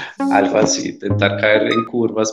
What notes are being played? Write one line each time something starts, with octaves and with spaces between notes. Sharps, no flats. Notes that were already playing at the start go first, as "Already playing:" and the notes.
C#4
G#2
D4
D#6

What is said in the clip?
algo assim, tentar cair em curvas